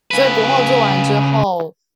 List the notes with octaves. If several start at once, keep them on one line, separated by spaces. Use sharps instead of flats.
C#3 B4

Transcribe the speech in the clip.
所以博后做完之后。